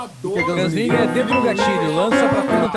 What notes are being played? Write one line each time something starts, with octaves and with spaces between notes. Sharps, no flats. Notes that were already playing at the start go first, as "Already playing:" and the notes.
C7
B2 D#3 F3
B2 B5 E7
A#4 C5 G#5
C4 C#4
B2 F3 A3 E4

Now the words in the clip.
adoro. Gunslinger é dedo no gatilho, lança jogar, pra tudo quanto